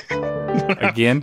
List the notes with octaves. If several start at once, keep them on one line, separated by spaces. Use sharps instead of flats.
D2 B4
D5
D3 A3
G4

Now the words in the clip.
again?